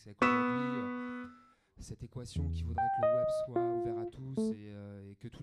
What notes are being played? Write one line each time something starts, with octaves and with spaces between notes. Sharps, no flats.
B3 C#6 E6 B6 E7
E2
G5
D#5
F4
A3